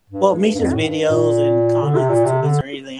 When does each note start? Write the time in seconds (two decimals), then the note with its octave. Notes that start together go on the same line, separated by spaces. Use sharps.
0.10 G2
0.34 G2
0.55 G2
0.59 F2
0.73 A2
0.84 G2
1.10 A#2
1.82 D3
1.95 C3
2.09 A#2
2.25 C3
2.42 D3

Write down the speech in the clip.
Well, Misha? Misha's videos and comments, tweets, or anything.